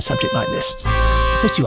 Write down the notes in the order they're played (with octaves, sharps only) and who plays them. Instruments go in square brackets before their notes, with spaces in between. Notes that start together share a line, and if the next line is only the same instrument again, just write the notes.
[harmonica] C5
[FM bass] A1 [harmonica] C4 G4 C#5